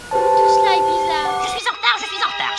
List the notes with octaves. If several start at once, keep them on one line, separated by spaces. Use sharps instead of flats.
G4 B4 C5 A5
F#5 D6